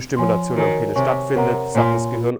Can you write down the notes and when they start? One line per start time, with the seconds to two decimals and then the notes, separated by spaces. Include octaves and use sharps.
0.17 F3 C#5 G#5 C6
0.56 D#3 F#4 A#4 C#5 G#5
0.96 C3 C#5 G#5 C#6
1.35 C3 A#4 C#5 F#5 A#5
1.75 A#2 C#5 G#5 C6
2.14 F4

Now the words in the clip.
Stimulation am Penis stattfindet, sagt das Gehirn,